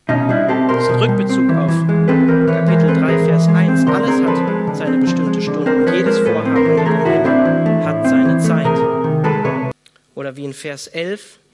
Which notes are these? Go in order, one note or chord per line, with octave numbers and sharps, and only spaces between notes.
B2 C#4 D#4
G3 D4 E4
C4 G4 A4
B2 A#4 C5
B2
G3
C4
E3
E3
G#3
C4 A4 B4
E3 A#4 C5
E3 B4 C#5
G#3 A#4 C5
C4 A4 B4
E3 G#4 A#4
E3
G#3
C4
D3 A#4 C5
C4 G#4 A#4
F3 A4 B4
G#3
D3
C4
F3
G#3
D3
C4 A#4 C5
F3 B4 C#5
G#3 A#4 C5
A2 A4 B4
C4
A#4 C5
E3
A4
A3 G#4 A#4
A2 E4 F#4
C4 D4 E4
E3
A3
A2
C4
E3
A3
C3 G#4 A#4
C3
D#3
G#3 A4 B4
C3 B4 C#5